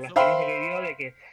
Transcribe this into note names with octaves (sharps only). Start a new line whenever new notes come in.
C5 E5 F5 G5 B5 C6